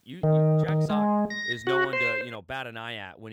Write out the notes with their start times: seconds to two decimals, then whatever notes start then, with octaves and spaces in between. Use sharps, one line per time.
0.23 D#3
0.68 D#3
0.90 G#3
1.30 A#6
1.67 F#4
1.93 C5